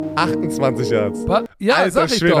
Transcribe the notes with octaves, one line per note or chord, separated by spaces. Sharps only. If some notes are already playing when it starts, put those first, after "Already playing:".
Already playing: G2 D#3 D#4
A#3 A#4
A#4
G#4
A#3 A#4
A#4